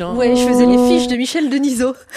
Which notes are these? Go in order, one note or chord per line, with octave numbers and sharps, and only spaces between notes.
B3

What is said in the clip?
Hein, ouais, je faisais les fiches de Michel Denisot.